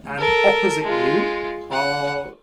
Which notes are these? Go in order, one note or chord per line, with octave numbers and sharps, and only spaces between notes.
A4 A#4
G#3 F4
F#5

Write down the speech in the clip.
and opposite you are